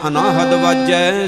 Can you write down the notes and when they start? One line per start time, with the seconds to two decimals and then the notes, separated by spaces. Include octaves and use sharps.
0.16 C4